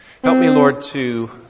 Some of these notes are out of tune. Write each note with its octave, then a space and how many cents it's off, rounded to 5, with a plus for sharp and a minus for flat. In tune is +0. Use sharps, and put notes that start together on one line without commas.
C4 -15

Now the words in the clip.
Help me, Lord, to